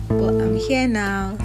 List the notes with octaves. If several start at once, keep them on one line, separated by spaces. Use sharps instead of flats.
A2 A3 A4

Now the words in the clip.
but I'm here now.